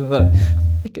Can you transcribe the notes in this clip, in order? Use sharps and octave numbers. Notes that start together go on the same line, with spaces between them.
F2
E2
G2
E2